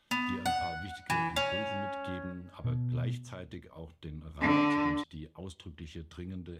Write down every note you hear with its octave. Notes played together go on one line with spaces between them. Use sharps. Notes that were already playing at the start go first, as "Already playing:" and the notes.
B3
F#5
E3
C#4
B2
D3